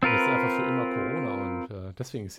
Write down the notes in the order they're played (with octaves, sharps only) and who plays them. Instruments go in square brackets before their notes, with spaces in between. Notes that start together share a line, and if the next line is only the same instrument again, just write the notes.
[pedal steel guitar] C4 F4 A#4 B4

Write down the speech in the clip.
Und es ist einfach für immer Corona und äh, deswegen ist